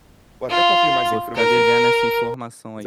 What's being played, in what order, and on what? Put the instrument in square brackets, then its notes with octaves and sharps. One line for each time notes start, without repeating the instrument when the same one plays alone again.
[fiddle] F4
A#4